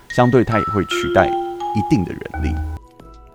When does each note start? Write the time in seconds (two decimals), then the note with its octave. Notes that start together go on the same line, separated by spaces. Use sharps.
0.10 A#6
0.52 E6
0.91 F4
1.18 G5
1.60 G#5
2.34 D#2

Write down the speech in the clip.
相对它也会取代一定的人力。